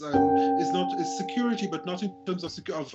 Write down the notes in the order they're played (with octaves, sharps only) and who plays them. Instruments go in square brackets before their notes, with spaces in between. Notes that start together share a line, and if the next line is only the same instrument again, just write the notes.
[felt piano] C#4 A#4 F#5 [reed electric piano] G5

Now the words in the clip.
um, is not is security, but not in terms of of,